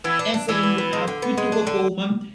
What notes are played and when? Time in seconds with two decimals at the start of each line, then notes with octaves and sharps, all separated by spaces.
0.04 E3 B3 E4
0.19 D4
0.34 D4
0.49 E3 D4 E4
0.63 B3
0.78 B3
0.93 G#3
1.08 D3
1.22 B3
1.38 G#3
1.52 D4
1.67 D3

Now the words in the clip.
en zijn we naar u toegekomen?